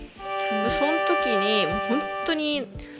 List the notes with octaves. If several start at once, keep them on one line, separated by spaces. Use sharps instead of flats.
G4 D5